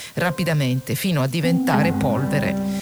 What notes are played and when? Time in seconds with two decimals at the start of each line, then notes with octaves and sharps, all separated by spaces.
0.20 C5
1.44 B3 C4
1.74 G1 G#3
2.12 C#2 G3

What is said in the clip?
rapidamente fino a diventare polvere